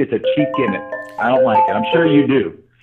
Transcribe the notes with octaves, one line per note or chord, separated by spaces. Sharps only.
C5
E5
C6
D4
D#5
G#5
C5
A5
F5
B4
G#4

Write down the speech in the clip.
It's a cheap gimmick. I don't like it. I'm sure you do.